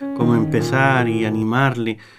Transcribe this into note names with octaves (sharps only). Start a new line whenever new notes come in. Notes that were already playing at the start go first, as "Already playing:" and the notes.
Already playing: C#4
D#3
A#2
A#2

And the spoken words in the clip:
Como empezar y animarle.